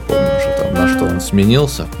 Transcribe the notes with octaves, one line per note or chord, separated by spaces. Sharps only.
C#4
C4
C4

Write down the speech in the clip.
помню уже там на что он сменился,